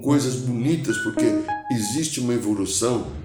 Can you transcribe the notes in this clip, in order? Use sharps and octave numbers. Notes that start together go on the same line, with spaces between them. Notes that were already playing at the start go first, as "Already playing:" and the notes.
C3
F#6
D#4
G#5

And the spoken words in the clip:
coisas bonitas, porque existe uma evolução